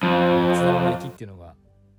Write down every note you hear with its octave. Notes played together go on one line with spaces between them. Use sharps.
F2